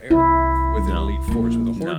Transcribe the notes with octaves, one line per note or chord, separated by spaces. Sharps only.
C2 E4
A#1 A#3